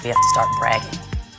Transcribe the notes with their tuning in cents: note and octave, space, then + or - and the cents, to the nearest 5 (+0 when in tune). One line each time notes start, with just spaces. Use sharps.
C6 -35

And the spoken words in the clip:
We have to start bragging.